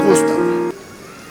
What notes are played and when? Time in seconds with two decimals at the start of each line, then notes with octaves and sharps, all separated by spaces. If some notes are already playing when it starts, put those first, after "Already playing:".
Already playing: D#3 C#4
0.10 A#3
0.37 F3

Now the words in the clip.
gusta.